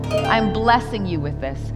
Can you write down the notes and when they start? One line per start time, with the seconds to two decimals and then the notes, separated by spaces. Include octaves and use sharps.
0.04 A#4
0.11 D#5
0.18 F5
0.25 G5